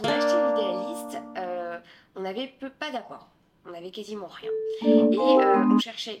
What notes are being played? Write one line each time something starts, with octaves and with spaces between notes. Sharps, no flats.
A#3 D4
A4
A3 A#3 D4 A4 D5
C4 D#4 C5 F5 G#5 C6
G4 A#4 G5 B5 E6
G#3 B3 D4 C6 D#6